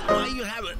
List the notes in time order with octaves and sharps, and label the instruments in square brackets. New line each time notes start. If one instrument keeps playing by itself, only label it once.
[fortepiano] F3 G#3 C4 D#5